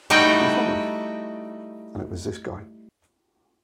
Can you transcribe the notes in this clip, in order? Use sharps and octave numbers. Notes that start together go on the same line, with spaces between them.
G3 A3 D#4 E4 F#4 G5